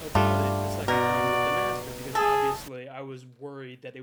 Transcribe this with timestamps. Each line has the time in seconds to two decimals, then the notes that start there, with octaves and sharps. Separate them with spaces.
0.15 G2 G3 A3 D4 F4
0.88 B2 F#4 A#4 D5
2.15 G#4 A4